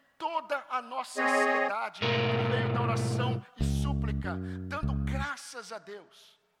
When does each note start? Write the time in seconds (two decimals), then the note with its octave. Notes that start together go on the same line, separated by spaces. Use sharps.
1.17 C4 G#4 C#5 D#5
2.02 G#2 B2 A3 A#4
3.61 C#2
4.24 F#2
4.83 C#2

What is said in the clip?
toda a nossa ansiedade por meio da oração e súplica, dando graças a Deus.